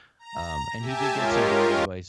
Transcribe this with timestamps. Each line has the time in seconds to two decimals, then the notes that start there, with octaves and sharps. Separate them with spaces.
0.19 A#5
0.78 G4 E5 G#5 A5
1.11 G#3 C#4 F4 G4 A#4